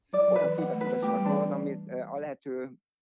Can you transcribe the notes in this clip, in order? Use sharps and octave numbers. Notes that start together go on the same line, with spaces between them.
F#3 D5
F#3
B4
E3
F#3 F#5
A3
B4
B3
A3 G4
G3
E3 D4